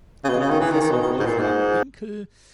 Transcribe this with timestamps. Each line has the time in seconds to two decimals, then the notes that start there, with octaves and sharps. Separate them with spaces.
0.24 C#3
0.29 B2
0.40 C#3
0.50 D#3
0.60 E3
0.71 D#3
0.81 D#3
0.91 B2
1.01 B2
1.19 G#2
1.26 A#2
1.39 G#2